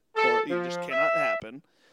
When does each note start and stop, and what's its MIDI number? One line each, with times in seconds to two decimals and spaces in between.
0.16 0.40 69
0.50 0.84 53
0.90 1.34 76